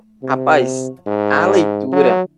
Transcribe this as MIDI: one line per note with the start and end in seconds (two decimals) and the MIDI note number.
0.23 0.89 48
1.07 1.84 44
1.92 2.22 54